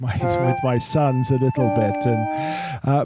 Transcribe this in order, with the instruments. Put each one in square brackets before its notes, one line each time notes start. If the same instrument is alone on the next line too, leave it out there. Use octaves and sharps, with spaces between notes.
[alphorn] F3 [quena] F5 G5
[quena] G5
A5
A5
[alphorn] D4 [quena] A5
[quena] G5
[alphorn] D4
D#4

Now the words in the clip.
my with my sons a little bit. And uh,